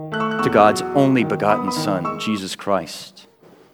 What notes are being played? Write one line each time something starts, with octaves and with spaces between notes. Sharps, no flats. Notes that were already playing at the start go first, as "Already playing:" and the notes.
Already playing: D#3
A3 F#6
C#6 E6
F#6
E2 C#6 E6
F#3
G#3
D#3
B3 B5 D#6
B5 D#6
D#3
G#3 C#6 E6